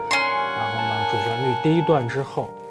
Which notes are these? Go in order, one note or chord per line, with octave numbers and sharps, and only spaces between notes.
C#4 F#5 G#5 C6
A5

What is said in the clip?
然后呢，主旋律第一段之后，